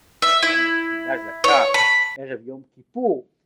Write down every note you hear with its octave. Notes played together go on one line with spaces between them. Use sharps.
E5
E4
C#5
B5